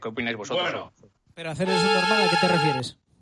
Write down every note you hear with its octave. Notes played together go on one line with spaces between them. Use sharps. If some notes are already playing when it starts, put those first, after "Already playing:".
A4 G#5 F6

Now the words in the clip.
¿Qué opináis vosotros? Bueno, Pero hacer el subnormal, ¿a qué te refieres?